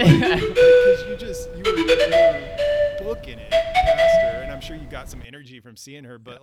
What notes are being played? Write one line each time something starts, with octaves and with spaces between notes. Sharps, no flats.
E4
F#4
A4
B4
A4
E4
B4
D5
E5
D5
E5
F#5
E5
E5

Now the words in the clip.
Like, like because you just you were you were booking it past her, and I'm sure you got some energy from seeing her, but